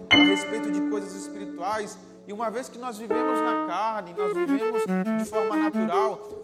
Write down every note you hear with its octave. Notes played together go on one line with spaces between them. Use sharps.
D4 C7 F#7
D#4 A4
G#4
F4
C#4
A4
A4
F#3
A3
A4
D#4
A3
G4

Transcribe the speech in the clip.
a respeito de coisas espirituais. E uma vez que nós vivemos na carne, nós vivemos de forma natural,